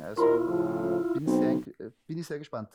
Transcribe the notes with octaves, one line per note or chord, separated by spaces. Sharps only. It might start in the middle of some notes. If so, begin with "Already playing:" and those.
D#2 E4 F4 A#4
A2 C#3 F3
B1 C4